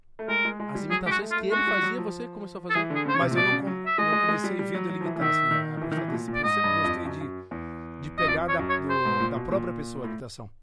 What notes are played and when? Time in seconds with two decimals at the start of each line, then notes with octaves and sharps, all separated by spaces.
0.19 A3
0.28 G#3 A#4
0.45 G#3
0.60 G#3
0.75 G3
0.90 F#3 G#4
1.06 G#3 G4
1.11 F#4
1.21 A3
1.31 F4
1.36 A3
1.52 G#3 F#4
1.67 G3
1.83 F#3
1.98 F3
2.70 A4
2.75 E3 G#4
2.90 D3 G#4
3.06 C#3 C5
3.16 C#5
3.21 C3
3.31 A#2
3.36 B2 D5
3.52 C#3
3.67 F#3
3.86 E5
3.98 G#3 D#5
4.12 G#3
4.29 G#3
4.44 G3
4.59 G3
4.74 F#3
4.89 F#3
5.01 F3
5.06 E3
5.16 E3
5.21 D#3 E5
5.51 D#3
5.77 D#3
5.82 E3
5.91 D#3
5.97 E3
6.08 B2
6.13 A#2
6.28 A#2
6.34 D5
6.43 G#2 D#5
6.64 G2
6.84 F2
7.05 F#2
7.21 F#2
7.51 E2
8.18 F#2 D#5
8.28 F2 D5
8.48 C#5
8.59 F#2
8.69 C#5
8.90 C5
9.05 G#2
9.20 A#2
9.36 B2
9.51 A#2
10.04 A2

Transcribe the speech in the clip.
As imitações que ele fazia, você começou a fazer? Mas eu não, com- não comecei vendo ele imitar, assim, a, a prestar atenção, porque eu sempre gostei de, de pegar da, do- da própria pessoa a imitação.